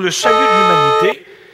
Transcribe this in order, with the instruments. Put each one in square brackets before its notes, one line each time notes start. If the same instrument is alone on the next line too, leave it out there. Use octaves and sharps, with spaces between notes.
[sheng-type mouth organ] A4 D#5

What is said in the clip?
le salut de l'humanité